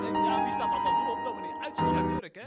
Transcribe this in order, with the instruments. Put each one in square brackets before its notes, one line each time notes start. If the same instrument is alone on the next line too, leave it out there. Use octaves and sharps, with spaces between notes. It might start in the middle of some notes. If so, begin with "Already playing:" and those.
Already playing: [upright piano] G#2 G3 B3 D#4 B5
A#5
G5
G#5
A#5
B5
A#5
E2 B2 G3 B3 D#4 A#5